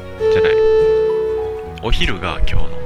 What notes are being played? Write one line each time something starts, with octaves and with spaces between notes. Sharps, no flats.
A4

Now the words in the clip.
じゃない。お昼が今日の